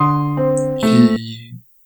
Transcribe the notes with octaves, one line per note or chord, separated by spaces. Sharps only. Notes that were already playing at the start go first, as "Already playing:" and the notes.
Already playing: D3 C6 D#6
C4
A3